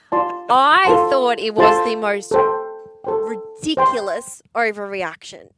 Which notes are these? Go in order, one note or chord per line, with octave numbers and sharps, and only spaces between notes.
F4 D5 A5 C6
F4 A4 C5 A5 C6
F4 A4 C5 A5 C6
A4 C5 G5
A4 C5 G5
C5 G5 C6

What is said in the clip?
I thought it was the most ridiculous overreaction.